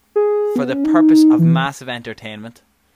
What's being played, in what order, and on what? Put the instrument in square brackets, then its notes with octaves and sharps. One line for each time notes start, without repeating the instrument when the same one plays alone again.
[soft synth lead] G#4
B3
C#4
D#4
E3